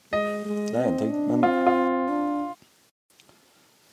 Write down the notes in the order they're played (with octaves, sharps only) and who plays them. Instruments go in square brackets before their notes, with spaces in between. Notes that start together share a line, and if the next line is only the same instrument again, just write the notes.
[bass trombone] G#3 [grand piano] D#5
[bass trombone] G#3
C4
D4
[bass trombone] C4 [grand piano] F4
[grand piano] F4
[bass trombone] D4